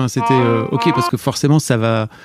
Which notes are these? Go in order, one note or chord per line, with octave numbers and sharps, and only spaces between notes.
A#3
C4
A#3
F4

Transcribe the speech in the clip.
hein. C'était euh, OK, parce que forcément, ça va